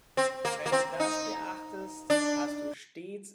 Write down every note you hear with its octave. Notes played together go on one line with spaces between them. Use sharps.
C4
A#3
A#3
C4
D#4
D4